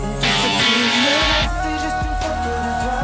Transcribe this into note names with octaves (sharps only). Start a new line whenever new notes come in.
G2
A3 C#4